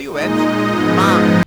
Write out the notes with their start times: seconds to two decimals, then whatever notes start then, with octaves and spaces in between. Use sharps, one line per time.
0.09 A#2 G#3 D#4 D#5
0.70 G#2 F3 G#3 B3 D#4